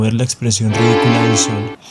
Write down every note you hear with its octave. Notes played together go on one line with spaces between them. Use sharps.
C#4 D4 E4 F4 G4 A4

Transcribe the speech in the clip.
ver la expresión ridícula del sol,